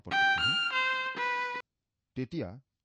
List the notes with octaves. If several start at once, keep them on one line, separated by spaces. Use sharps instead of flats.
G5
F6
C5
B4